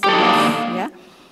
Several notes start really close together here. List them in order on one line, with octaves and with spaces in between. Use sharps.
G4 A4 D#4 D4 A#3